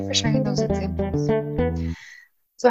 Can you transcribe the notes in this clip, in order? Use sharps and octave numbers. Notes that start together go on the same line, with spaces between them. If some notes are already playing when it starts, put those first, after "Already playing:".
Already playing: G2
D3
C4
B3
A3
E2 G3
G3
D3
A3
E2 B3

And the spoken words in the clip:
for sharing those examples. So,